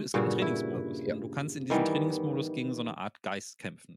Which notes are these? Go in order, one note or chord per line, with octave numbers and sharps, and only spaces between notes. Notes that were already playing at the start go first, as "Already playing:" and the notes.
G2 A#2 C#3 F#4
E4
D#3 E3 G3 B3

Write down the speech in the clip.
Es gibt einen Trainingsmodus. Ja. Und du kannst in diesem Trainingsmodus gegen so eine Art Geist kämpfen.